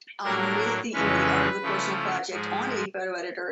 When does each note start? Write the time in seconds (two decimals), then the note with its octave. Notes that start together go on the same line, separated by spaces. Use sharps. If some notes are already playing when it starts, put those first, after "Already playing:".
0.24 A2 F#3 A#3 D4 A#4
0.93 F2 C#3 E3 G#3 C#4 B4
1.62 C#3 F3 A3 C#4 E4
2.30 G#2 F3 G#3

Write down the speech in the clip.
um, with the you know the art of the personal project on a photo editor